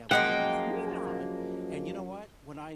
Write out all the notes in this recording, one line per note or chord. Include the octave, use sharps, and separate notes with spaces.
F#2 F3 G#3 A#3 F#5 G5